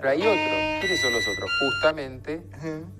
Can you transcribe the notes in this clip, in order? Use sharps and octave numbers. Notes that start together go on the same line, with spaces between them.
D#4
B6
F6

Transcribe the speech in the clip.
Pero hay otros. ¿Quiénes son los otros? Justamente